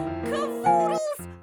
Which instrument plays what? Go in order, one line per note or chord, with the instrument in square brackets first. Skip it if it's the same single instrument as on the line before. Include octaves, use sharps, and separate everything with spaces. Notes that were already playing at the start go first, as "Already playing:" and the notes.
Already playing: [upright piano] E4 [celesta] G5
[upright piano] A#3
[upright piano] F3 [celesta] G#5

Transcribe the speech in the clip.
cavoodles